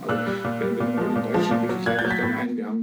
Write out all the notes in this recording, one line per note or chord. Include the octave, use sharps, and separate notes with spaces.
A#2 E6 F#6
G3
A#2
G3
A#2
F3 G#3
A#2
F3 G#3
A#2
F#3
A#2 F#6 G#6
G6 A6
F#3
A6 B6
A2